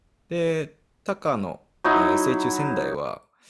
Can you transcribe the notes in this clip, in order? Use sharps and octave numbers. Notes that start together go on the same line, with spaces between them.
F#3 D#4 E4